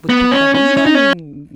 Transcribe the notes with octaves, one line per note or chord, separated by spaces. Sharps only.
B3
C#4
C#4
C#4
D#4
C#4